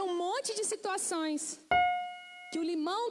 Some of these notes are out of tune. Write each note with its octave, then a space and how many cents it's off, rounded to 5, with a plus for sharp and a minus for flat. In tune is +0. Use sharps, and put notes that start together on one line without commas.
F5 +45